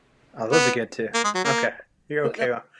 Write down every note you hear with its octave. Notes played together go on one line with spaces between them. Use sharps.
B3
A#3
G#3
F#3
A#3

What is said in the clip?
oh, those are good too. Okay, you're okay.